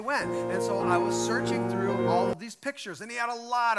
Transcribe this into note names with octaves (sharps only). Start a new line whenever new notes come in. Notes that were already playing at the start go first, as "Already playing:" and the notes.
A#2 F3 C5
A#4
A#2 F3 G#4
A#2 F#3
C5
A#2 F#3 A#4